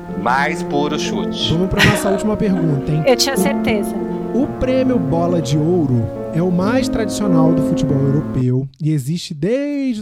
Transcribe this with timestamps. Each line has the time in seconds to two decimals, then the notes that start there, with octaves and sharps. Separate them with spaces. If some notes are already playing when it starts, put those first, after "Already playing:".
Already playing: F3
0.08 F#3 A4
0.31 F3
0.52 F3
0.74 F3 A3
0.90 A3
0.96 F3
1.06 A3
1.18 A4
1.23 A3
1.39 D#4
1.61 F#3
1.82 D#4
2.04 F#3
2.25 F#3
2.47 C4
2.69 A#3
2.90 F4
3.13 A#3
3.34 A3 F4
3.55 F#3
3.78 F4
3.98 F3 A#3
4.21 A3
4.42 A#2
4.63 A3 C4
4.85 A#2
5.07 C#4
5.28 A#2 A#3
5.50 A#2
5.73 A#2
5.94 C#4
6.16 A3
6.37 C#4
6.59 A2 C4
6.81 D#4
7.03 F#4
7.23 A3 C4
7.45 A3
7.67 F#4
7.89 A2
8.11 A2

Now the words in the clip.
Mais puro chute. Vamos para nossa última pergunta, hein? Eu tinha O- certeza. O prêmio Bola de Ouro é o mais tradicional do futebol europeu e existe desde